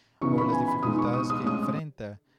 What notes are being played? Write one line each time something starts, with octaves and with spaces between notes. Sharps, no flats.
C#3 E3 B3 D#4 C#6
B5
G#5
B5
B2 G#3 D#4 D#6
C#6
D#6
D#6
A2 G#3 C#4 D#6
D#6